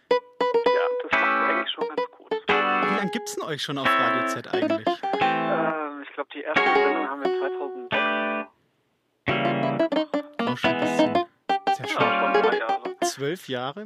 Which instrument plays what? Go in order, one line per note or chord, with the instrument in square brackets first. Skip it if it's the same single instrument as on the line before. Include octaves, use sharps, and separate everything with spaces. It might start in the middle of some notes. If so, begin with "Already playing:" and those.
[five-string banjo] B4
B4
A#4
B4
[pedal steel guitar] A3 C#4 E4 G4 B4
[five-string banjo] A#4
B4
A4
[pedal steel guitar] G3 B3 D4 F#4 A4 [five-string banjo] G#4
[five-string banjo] G#4
[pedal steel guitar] C4 E4 A4 C#5
[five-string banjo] F#4
D#4
E4
F4
G4
G#4
[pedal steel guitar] E3 A3 C4 [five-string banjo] G4
[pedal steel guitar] G#3 C#4 F#4 A#4 C#5 [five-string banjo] G#4
[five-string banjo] G4
G#4
F#4
[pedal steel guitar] A3 D4 G4 B4
[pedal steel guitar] C#3 E3 G3 A#3 [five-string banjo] F#4
[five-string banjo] F4
E4
E4
D4
D#4
D4
A#3
B3
[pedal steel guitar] E3 G#3 B3 [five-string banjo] E4
[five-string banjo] D#4
D#4
F4
G4
G4
G#4
[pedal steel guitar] G3 A#3 C#4 F4 [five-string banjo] A4
[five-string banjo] G#4
A4
G#4
G4
F#4
F4